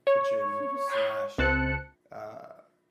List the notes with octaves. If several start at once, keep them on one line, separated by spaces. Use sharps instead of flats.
C#5
C#2 C4 A5 F#6 C#7